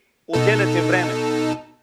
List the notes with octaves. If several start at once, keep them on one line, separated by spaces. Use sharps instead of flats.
B2 D#4 A4